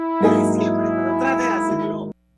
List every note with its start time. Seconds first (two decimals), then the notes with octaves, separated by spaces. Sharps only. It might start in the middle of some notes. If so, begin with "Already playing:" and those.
Already playing: E4
0.21 G#2 F#3 A#3 D#4 G#4
0.57 E4
1.67 D#3 G#3 D#4 F#4